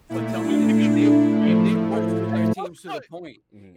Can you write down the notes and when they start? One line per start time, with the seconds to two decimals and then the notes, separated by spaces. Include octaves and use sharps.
0.09 A#2 A3 E4
0.44 D4
0.77 D4
1.12 E4
1.45 A2 F3 A3 E4